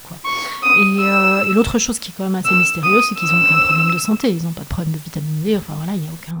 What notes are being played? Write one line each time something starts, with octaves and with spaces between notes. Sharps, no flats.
C#6
D#6
E6
E6
D#6
E6